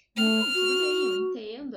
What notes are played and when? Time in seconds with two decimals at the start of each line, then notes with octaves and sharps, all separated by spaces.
0.17 A3 F6
0.55 F#4